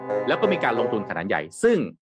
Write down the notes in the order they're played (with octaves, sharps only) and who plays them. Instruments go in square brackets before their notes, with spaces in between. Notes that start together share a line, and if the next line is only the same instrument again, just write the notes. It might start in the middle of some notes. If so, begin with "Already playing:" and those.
Already playing: [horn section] C3 G#3 B3
[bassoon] G#2
G#2
B2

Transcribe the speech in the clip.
แล้วก็มีการลงทุนขนาดใหญ่ ซึ่ง